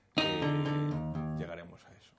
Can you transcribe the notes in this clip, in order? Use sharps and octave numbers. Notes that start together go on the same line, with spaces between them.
D#2 D#4
D3
D3
D#2
D#2